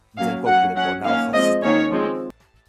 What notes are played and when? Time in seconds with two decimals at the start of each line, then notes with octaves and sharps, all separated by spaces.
0.18 F#3 A#3 C#4 F5
0.46 F#3 A#3 C#4 F#5
0.75 F#3 C#4 F#5
1.04 D#3 A#3 C#4 F5
1.33 F3 G#3 C4 D#5
1.62 D#3 A#3 C#4 C#5
1.91 F3 G#3 C4